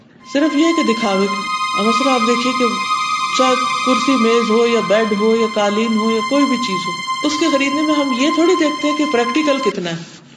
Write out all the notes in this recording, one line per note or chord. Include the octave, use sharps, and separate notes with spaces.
C6
D#6
D#6
D6
C6
D#6
D6
D6
D6
D6
C6
C6